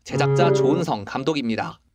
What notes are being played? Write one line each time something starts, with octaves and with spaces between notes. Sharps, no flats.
C#3
G3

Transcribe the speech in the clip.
제작자 조은성 감독입니다.